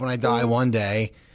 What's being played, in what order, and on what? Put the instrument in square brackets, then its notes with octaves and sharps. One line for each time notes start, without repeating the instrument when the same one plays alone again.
[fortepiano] A#3